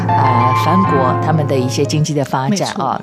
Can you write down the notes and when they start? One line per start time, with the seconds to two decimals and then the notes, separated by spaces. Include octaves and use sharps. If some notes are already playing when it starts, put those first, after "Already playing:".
Already playing: A2 F3 A3 C4 D6
0.08 A5
0.24 C6
0.40 D6
0.56 C6
0.84 A2 F3 C4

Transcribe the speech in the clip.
呃藩国他们的一些经济的发展哦。